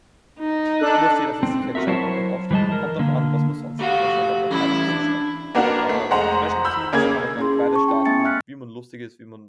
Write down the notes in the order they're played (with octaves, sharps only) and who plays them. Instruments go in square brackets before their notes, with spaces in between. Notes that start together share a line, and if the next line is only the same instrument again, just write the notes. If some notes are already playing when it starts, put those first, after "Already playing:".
[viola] D#4
[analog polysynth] D4 A4 F#6
[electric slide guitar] C4
F4 F#4 A#4 E5
F#3 E4 A#4 C5 C#5 A5
E3 G3 G#3 D#5 A5
A#4
D3 A#3
[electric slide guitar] A3 G4 F5 [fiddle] F#4
[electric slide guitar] E3 G3 C#4 [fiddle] E4
[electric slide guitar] D4
[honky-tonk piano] A#3 B3 D4 F#4 A#4
A3
F1 G#3 C5 F#5 A#5
B5 E6 G6
C#3 A#3 G#4 G#6
[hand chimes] C#4 E4 G#4 C6
A5
C#4 A5 C#6
C#4 E4 G5
A3 B3 E5 G#5 A6 C#7
E5 G#5 F6 F#6 B6 C#7